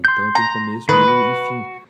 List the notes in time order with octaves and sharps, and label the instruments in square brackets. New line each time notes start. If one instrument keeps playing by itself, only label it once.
[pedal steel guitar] C6 G6
[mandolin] A#5
[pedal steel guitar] D#3 G#3 [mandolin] B4
[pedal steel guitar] F#4